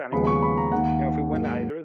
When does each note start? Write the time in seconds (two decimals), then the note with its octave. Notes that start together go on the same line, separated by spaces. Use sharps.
0.12 D#2 C#3 F3 G#3 B3 B5
0.27 C#6
0.42 B5
0.58 A#5
0.72 D#2 D#3 A#3 F#5
1.32 G#2 F#3 A#3